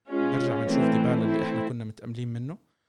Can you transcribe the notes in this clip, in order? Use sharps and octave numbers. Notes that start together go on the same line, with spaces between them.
G#3 C#4 F4
E3 A3 C4
A3 C4 E4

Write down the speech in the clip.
بنرجع بنشوف ديبالا اللي إحنا كنا متأملين منه